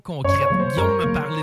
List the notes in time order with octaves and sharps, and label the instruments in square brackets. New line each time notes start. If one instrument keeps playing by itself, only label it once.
[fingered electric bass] F#2 [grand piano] C#5
[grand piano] C#5
[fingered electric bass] C#3 F#3 A#3
[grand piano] C5
[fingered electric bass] F#2 [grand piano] A#4
[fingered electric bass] C#3 F#3 A#3